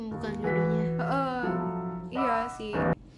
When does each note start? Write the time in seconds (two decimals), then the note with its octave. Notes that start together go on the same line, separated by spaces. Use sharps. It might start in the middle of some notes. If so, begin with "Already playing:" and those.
0.11 D#2
0.44 E3 F#4 B6
1.43 F3 F#3 E4 A4
2.15 D#5 F#5 B5 D6 E6
2.73 G#1 D#2 D3 E3 D4 F5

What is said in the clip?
bukan jodohnya. Heeh, iya sih